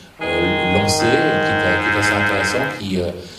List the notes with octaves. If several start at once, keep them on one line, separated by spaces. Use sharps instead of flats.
D#3 G#3
G#2